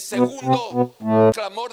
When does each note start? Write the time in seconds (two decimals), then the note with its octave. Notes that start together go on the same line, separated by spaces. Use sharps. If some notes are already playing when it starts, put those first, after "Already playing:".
0.15 B2 B3
0.44 C3 C4
0.73 B2 B3
1.03 A2 A3